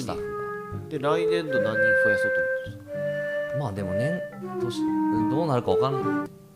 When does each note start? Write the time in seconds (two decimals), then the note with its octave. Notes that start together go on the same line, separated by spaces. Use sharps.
0.08 G#4
0.93 G#4
1.01 A4
1.47 C5
1.59 C#5
1.72 C5
2.87 D5
3.80 D5
4.42 F#4
4.57 F4
4.73 D#4
5.66 A4
5.89 G4
6.03 D4